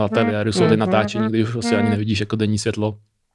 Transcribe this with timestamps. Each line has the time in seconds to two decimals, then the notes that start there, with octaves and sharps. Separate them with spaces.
0.10 A3
0.17 A#3
0.59 A3
0.84 F#3
0.93 G3
1.00 G#3
1.13 G#3
1.20 A3
1.62 A#3